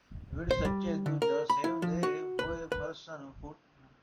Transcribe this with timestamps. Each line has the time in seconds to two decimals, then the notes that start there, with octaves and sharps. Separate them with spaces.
0.51 C5
0.65 G3
1.06 D3
1.22 A#4
1.50 B5
1.64 E4
1.82 F3
2.03 F#4
2.39 B4
2.72 B4